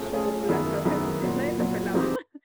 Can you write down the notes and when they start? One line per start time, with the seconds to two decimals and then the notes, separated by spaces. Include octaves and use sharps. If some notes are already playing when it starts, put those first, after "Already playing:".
Already playing: A3 C#4 F4 G#4
0.12 A3 C#4 F4 G#4
0.49 F#2 D#3 G#3 B3 E4
0.85 F#2 D#3 G#3 B3 E4
1.21 A#2 F#3 B3
1.58 A#2 F#3 B3
1.94 E3 G#3 C4 D#4 G4